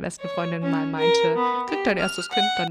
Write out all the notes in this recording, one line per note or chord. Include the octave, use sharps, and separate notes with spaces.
C#5
C#4
A#4
B3
G4
F6
F#5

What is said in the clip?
besten Freundin mal meinte, krieg dein erstes Kind, dann